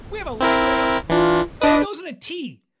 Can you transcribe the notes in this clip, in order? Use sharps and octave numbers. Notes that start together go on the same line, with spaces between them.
C4 E4 A#4
E3 D4 F4
D4 B4 D#5 D#6